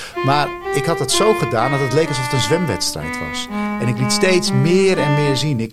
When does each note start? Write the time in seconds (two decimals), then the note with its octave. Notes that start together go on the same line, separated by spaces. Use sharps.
0.14 F4
0.63 G4
1.11 F4
1.58 D#4
2.05 D4
3.01 B3
3.50 G#3
3.97 G#3
4.46 G3
4.94 D4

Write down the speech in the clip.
Maar ik had het zo gedaan dat het leek alsof het een zwemwedstrijd was. En ik liet steeds meer en meer zien. Ik